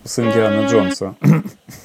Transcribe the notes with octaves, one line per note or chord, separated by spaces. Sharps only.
C#4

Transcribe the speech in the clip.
с Индиана Джонса.